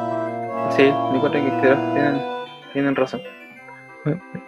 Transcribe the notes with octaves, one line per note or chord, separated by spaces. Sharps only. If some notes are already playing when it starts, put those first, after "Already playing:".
Already playing: A#2 A#3 E4 E5
A#2 A#3 C#4 E4 C#5
A#4
A#2 A#3 B3 E4 B4